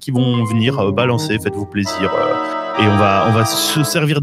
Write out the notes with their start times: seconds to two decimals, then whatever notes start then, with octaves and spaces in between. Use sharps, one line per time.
0.16 B3
0.34 C6
0.50 F4
0.67 C#3
0.88 G2
1.02 A#5
1.16 D#3
1.30 F2
1.47 G4
1.86 A#2 F#3 D#4 E5 B5
2.74 A#3 E4 G5 A#5 D6 D#6
3.48 G#2 D3 E4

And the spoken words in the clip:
qui vont venir. Balancer, faites-vous plaisir. et on va, on va se servir